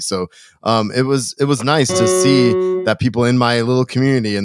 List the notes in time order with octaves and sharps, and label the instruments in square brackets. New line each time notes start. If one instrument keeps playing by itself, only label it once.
[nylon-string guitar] F#3